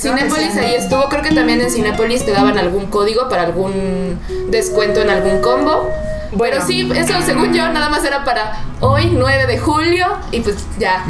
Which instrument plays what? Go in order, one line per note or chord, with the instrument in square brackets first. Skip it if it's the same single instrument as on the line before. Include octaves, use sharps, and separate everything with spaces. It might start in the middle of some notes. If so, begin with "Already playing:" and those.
[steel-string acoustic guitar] D4
G#5
F5
G#5
D#4
F4
B3
F5
C#5
C4
G#4
[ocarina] G4
F#4
[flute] D#5
[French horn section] D#3 B3
[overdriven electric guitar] B2
[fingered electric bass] E1 A2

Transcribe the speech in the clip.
Cinépolis ahí estuvo. Creo que también en Cinépolis te daban algún código para algún descuento en algún combo. Bueno. Pero sí, eso según yo nada más era para hoy, 9 de julio. Y pues ya.